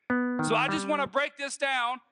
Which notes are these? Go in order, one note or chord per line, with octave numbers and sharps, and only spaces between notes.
B3
D#3
G3